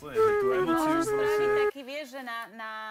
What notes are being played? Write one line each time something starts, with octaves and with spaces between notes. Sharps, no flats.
A4
G#4
G4
F#4
E4
D#4
E4
A4
G#4